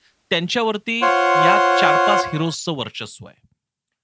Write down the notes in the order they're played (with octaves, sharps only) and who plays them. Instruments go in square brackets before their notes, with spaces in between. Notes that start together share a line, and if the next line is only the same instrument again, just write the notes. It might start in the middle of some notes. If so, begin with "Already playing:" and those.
[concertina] F4 C5 C#5 F#5